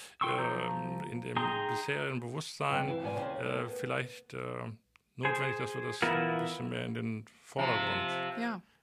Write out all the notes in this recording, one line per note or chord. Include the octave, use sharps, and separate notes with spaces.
F4 G5 C6 C#6 E6
F3 A#5 G6
D#4 G#4 G5 A#5 C6
E2 G2 C3 F#3
E3 E4 F5
G#2 B2 F3 F#4 D5 G#5
D#2 C#3 C5
A#3 A4 D#5
B3
G#4 C5
E3 B3 E4 F4 A#4
C3 F3